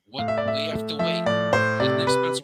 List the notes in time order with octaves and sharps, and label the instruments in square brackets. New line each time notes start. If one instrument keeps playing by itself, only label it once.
[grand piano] A2 F5
E5
D5
A2 E5
A3
F3 E5
A2 D5
A2 C5
C3 D5
C3 B4